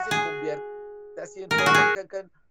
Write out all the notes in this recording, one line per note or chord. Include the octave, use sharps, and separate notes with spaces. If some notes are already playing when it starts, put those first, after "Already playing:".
Already playing: F#4
G#4
A#4
G#4
F#4
G#4